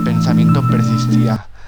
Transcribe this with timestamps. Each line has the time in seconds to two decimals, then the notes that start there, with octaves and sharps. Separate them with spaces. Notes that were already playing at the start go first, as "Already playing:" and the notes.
Already playing: E3 A3 D4 E6
0.09 A2
0.29 E3 A3 D4
0.49 B2 E6
0.69 A3 D4
0.89 B2
1.08 A3 D4